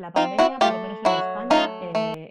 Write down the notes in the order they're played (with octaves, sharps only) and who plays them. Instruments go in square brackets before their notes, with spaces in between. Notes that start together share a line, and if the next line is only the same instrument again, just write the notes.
[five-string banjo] C4 D#4 F4
E4 F#4
A3 F4 G4
F#3 E4 F#4
A3 D#4 F4
A3